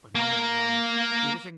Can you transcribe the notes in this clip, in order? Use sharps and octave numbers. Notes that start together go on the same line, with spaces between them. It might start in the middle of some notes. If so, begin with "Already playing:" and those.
A#3 A#4